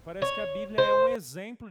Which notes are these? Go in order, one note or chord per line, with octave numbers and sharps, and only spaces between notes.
C#5
C5